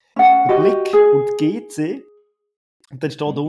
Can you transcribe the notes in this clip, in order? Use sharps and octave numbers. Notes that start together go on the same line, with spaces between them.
C#4 F#5
F#4 G4 D#5
G#4